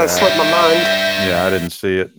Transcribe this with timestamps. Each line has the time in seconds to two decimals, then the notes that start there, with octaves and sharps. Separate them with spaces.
0.17 G2 E5 G6 A#6